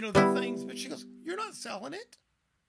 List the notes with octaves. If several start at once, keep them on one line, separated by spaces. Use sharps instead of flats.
G3 B3 E4